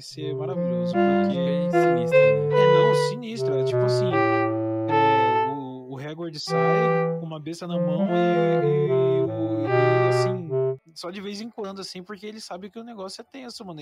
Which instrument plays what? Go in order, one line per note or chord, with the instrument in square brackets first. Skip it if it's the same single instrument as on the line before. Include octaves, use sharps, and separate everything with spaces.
[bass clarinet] C3
F3
[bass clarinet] G3 [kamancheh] F4
[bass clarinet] F3
[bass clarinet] E3 [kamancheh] F4
[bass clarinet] D3 [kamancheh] C5
[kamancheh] B4
[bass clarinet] C3
B2
[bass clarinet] A2 [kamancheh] G4
[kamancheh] A4
[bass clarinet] E3 [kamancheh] G4
[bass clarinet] F3
G3
[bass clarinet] F3 [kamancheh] F4
[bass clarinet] E3
D3
C3
A2
[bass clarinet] B2 [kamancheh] G4
[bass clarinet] C3